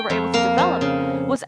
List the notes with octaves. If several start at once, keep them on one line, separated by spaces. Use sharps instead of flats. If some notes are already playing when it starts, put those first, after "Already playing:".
Already playing: G5
F2
A#3 F5
F3
C#3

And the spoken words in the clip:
were able to develop was